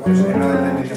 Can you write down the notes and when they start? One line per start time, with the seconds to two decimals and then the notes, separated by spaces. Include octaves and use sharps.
0.06 F#3
0.20 G3
0.34 F#2 A3
0.53 C4